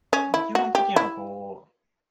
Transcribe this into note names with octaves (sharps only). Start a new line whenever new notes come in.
C#4
E4
F#4
G4
E4